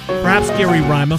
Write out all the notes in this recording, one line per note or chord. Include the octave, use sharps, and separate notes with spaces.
F#3 C#5
A#2 G#4
F#3
A#2 D#5
F#3 F#5
A#2